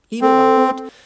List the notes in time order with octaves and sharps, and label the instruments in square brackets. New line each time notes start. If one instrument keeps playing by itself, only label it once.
[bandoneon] C4 [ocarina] A4